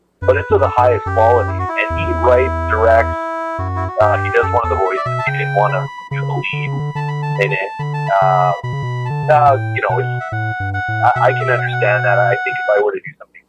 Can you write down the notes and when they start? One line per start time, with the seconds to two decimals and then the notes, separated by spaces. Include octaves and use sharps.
0.22 F#2 B4
0.50 F#2
0.58 B4
0.63 A4
0.78 G2
1.06 F#2 G4
1.47 E4
1.59 F#4
1.69 E4
1.90 E2
1.98 F#2
2.06 E2
3.58 F#2 F#4
3.76 E4
3.88 F#4
4.01 G2 G4
4.43 F#2 A4
4.64 E2 A4
4.85 E5
4.97 D5
5.05 B2 E5
5.19 A5
5.27 C#3 G5
5.69 B5
6.11 C#3 B5
6.53 D3
6.67 C#3
6.79 D3
6.95 D3 A5
7.08 B5
7.22 A5
7.35 B5
7.49 A5
7.79 D3 B5
7.94 A5
8.07 B5
8.22 C#3
8.63 B2 B5
8.73 C#3
8.83 B2
9.06 D3 A5
9.23 C#3
9.35 B2
9.47 A2 G5
9.89 B2 F#5
10.20 E5
10.32 A2 F#5
10.60 G2
10.74 F#5
10.88 A2
11.15 B2 E5
11.28 F#5
11.40 E5
11.58 F#5
11.66 G5
11.73 F#5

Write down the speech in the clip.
But it's of the highest quality, and he writes, directs. Uh, he does one of the voices. He didn't want to do the lead in it. Uh, uh, you know, it's, I, I can understand that. I think if I were to do something